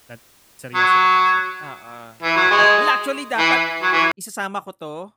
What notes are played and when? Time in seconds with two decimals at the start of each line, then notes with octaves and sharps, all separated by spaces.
0.75 F#3
2.22 E3
2.36 F#3
2.50 G#3
3.38 E3
3.82 F#3
3.93 E3